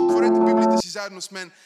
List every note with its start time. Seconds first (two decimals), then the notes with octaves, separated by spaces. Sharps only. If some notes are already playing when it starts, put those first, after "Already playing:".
Already playing: F3 C4
0.09 A2
0.25 A3
0.41 F#3
0.57 A3